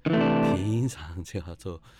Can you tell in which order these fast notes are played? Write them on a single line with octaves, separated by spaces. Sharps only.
D#3 E3 A3 C3 D4